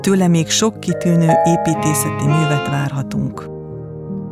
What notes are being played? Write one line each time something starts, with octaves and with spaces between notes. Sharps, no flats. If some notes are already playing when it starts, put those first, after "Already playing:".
A#4 D5 D#5
E5 G#5
G#2 C#3 G#3
F4 A4